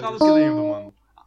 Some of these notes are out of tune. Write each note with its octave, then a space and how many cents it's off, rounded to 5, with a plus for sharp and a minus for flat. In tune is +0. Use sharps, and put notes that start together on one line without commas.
D#4 -20